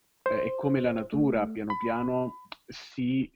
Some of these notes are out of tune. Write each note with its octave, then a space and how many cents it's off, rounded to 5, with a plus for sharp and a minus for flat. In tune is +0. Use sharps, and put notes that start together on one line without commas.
C5 +0
A3 +0
B5 +25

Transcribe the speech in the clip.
eh, e come la natura piano piano si...